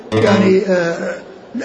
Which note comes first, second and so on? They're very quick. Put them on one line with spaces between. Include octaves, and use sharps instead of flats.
A2 A#3 G3 G#3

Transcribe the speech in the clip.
يعني آه،